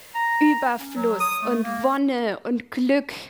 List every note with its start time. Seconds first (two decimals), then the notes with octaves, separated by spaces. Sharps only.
0.15 A#5
0.78 C#4
0.96 F#3
1.20 D#6
1.42 A3
1.63 A#3